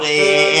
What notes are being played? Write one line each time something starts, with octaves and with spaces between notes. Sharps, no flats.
G3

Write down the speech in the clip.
è, è,